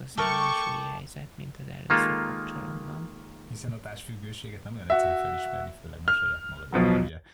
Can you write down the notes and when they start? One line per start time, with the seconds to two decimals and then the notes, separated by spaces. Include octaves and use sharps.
0.18 A3 A#4 G5 A5 C#6 D6
1.90 D#3 G#3 A#3 F4 A4
4.90 F#4 E5
6.08 F6
6.72 B1 B2 F3 F#3